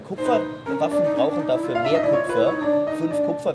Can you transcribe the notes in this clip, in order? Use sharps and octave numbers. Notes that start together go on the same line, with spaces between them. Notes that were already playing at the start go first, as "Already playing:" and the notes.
D#4 C5
B4
C5
C#4 A#4
D4
D4 D5
D#4
C#4
D4
D#4
E4
F4
F5
D4 E5
D#4 D#5
E4 D5
F4 C#5
F4
B4
E4
D#4 C#5
D4 D5
D#4 D#5
D4 D5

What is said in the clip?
Kupferwaffen brauchen dafür mehr Kupfer, fünf Kupfer